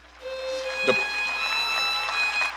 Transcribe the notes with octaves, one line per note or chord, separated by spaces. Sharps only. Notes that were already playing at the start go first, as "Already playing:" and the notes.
C5
G#5
E6
G#5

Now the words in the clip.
The,